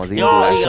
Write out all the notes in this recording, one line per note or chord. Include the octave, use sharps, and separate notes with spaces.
A#4